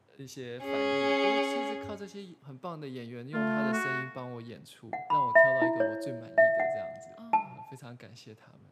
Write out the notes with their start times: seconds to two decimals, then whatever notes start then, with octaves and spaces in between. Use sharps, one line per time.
0.64 C#4 G#4
3.34 A3 F4
3.73 F#4
4.93 F#5
5.10 B5
5.35 E5
5.62 E4
5.80 C#5
6.38 E5
6.60 F#5
7.33 A5